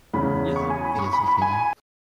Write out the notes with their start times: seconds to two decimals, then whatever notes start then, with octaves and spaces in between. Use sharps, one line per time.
0.13 E2 C#3 E3 C#4 B5
0.56 C#6
0.70 G#5
0.84 B5
0.99 C#6
1.13 B5
1.28 B5
1.42 G#5